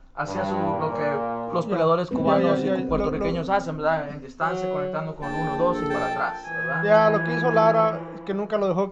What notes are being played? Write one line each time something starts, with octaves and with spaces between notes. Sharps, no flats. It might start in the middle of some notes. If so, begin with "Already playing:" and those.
G2
A#2
B3 C4 B4
F#3
A#1 G5 A5
A4
G5 A5
E3 F3 G#5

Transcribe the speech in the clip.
hacía su, lo que los peleadores cubanos y lo- puertorriqueños lo- hacen, ¿verdad? En distancia, conectando con el 1-2 y para atrás, ¿verdad? Ya, lo que hizo Lara es que nunca lo dejó